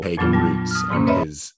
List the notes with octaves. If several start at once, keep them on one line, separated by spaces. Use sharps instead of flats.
F2 A#2 F#3 B3 D4 F4
G3 A5
D#6 F6
G#2 C3 A#3 C#4
B4 C#5 D#5 E5 B5